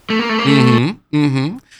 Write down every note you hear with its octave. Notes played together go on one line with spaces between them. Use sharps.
A3
A#3
A3
A#3
A3